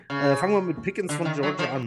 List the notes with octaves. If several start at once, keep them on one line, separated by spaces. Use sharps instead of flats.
C#3
D3
D#3
F#3
F3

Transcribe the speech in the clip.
Äh, fangen wir mit Pickens von Georgia an.